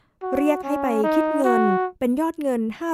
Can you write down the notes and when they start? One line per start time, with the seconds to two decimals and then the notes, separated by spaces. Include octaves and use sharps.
0.23 F#4
0.63 C#4
1.04 D#4
1.44 F#4